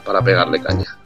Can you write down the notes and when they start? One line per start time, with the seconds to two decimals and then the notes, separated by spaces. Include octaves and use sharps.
0.20 B2
0.39 C4
0.69 F#2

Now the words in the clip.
para pegarle caña.